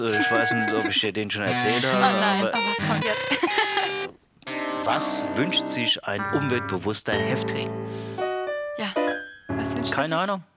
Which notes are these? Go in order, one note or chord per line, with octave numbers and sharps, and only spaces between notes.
A#4 E5 F#5 G#6
B2 F#4
G3
A#4
G2 D#3
B4 C5
G4 G#5
C3 D4 D#4
C2
F2 G#2 C#3 G3
A1 G3 A3 A#6 G7
F#4 D#5
D5
D4 F4 B4 D5 D#5
G6 G#6
D1 F#2